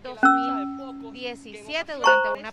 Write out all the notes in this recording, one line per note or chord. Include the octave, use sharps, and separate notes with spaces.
C#4 E6
C5 A#5 C#6